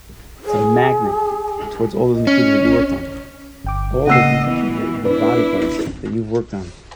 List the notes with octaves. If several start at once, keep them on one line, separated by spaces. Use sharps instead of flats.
G#4
D#5
C#4
G1 G5 D6
C#3 A#3 D#5 F#5 E6 C7
E3 B3
D4 E4 B4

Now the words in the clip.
It's a magnet towards all those nikudas that you worked on. All the, the, the body parts that you've worked on